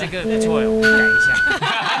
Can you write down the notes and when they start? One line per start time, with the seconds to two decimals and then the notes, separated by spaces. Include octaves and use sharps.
0.24 A3
0.83 F#6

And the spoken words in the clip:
这个不错哎，我们改一下，